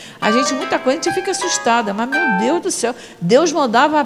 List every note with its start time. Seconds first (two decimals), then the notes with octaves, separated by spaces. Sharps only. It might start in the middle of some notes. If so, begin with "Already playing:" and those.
0.22 D5 G5
0.46 D#4
0.61 C4 E4 G#4
1.07 G5 G#5
1.41 G#4 C#5 D#5 B5
2.12 A4 G5 G6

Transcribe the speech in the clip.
a gente, muita coisa, a gente fica assustada, mas meu Deus do céu, Deus mandava